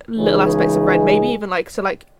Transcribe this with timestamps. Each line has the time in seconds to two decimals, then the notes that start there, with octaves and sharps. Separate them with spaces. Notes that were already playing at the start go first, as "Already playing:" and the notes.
0.17 C#2 E3 C#4 D#4 G#4 B4